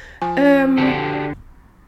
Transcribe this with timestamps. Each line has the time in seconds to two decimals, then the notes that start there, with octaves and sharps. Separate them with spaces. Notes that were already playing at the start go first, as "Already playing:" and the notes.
0.22 F3 G#5
0.77 D3 F#4 G4 A4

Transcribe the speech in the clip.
Um,